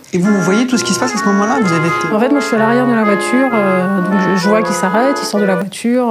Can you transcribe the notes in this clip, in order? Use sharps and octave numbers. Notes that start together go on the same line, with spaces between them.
G#3 C#4 F4
B2 F4
A4
G#4
A3 C#4 F#4
A4
B2 F4 G#4
F4 G#4
A3 C#4
F4 G#4
C#3 F#4
F3 G#3 D4 F4 G#4
C#3 F4 G#4
F#4
F3 G#3 D4
F#4 A4
F3 B4
C#5
G#4 B4
A3 D4 F4
F3 B4 D5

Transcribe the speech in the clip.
Et vous, vous voyez tout ce qui se passe à ce moment-là? Vous avez En fait, moi, je suis à l'arrière de la voiture, euh, donc je, je vois qu'il s'arrête, il sort de la voiture.